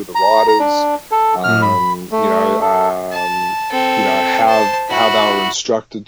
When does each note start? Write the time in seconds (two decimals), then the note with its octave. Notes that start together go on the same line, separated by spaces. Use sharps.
0.15 A#5
0.48 A#5
0.59 D4
1.11 A4
1.44 F6
1.62 B5
2.11 A3
2.62 A4
3.13 A5
3.72 C4 A4
4.47 C5 A5
4.89 E4 F#4